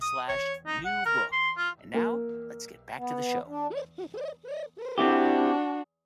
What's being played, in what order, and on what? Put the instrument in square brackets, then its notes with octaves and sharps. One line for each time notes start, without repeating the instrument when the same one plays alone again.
[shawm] D#6
C#5
D#4
F#5
A#4
C6
F4
[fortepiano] A#3
[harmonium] B3
D4
[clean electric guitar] C4 E4 G4 [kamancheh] D4 F#4